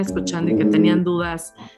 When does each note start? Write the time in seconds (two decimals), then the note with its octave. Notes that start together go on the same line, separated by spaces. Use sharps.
0.07 F#2
0.42 G#2
0.49 A2
0.56 G#2